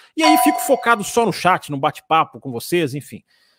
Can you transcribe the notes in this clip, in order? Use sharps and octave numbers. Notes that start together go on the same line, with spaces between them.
F5 F#5 B5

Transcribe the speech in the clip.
e aí fico focado só no chat, no bate-papo com vocês, enfim.